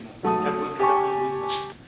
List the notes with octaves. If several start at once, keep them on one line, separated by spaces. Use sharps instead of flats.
F#3 A3 A5 D#6
G4 G#5 A5 C#6